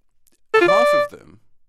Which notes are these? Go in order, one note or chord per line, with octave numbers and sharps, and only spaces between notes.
A4
F4
D5